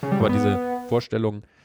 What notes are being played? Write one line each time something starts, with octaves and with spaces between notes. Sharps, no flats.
C#3
G3
G2
B3